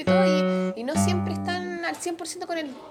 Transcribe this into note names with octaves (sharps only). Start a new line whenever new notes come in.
F#3
G2